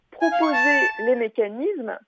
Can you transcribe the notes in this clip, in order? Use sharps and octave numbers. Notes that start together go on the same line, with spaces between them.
G#5
F5
C#6
A5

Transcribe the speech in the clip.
proposer les mécanismes